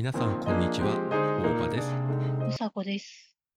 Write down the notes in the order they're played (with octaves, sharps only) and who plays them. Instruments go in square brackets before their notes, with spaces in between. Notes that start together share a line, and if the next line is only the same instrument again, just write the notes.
[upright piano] A#2 F3 C4 [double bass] D#3
[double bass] F3 [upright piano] A#3 D4 G#4 D#5
[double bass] F3 [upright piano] G#3 C4 G4
[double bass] D3 [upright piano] G#3 D#4 G#4 C5 D#5
[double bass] A#2 [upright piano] A#3 D#4 A#4
[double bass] C3 [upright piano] A#3 D4 G#4 D5
[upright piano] D3 G#3 D#4
C5 D#5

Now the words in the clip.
皆さん、こんにちは。大場です。うさこです。